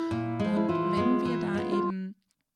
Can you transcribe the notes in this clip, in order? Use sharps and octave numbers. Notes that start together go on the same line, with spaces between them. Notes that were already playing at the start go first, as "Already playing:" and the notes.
Already playing: E4
A#2
F3 G#3
E4
E3 F4
G#3 B3
E3
G#3 B3
F4